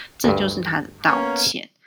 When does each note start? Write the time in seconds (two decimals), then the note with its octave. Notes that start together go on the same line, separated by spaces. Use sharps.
0.24 D2 G2
1.08 A#3 B3 C#4